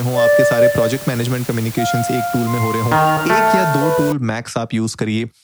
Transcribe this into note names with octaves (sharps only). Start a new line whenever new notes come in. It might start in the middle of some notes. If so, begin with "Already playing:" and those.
D5
F5
C6
D#3 F6
A3
B4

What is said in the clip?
हों आपके सारे प्रोजेक्ट मैनेजमेंट कम्युनिकेशन एक टूल में हो रहे हों। एक या दो टूल मैक्स आप यूज़ करिए